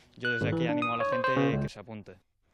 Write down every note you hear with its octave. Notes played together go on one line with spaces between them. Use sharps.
F#6
G#1
E3
D4
D#6
C#5
C5
C5
C#3
C#2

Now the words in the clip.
yo desde aquí animo a la gente que se apunte.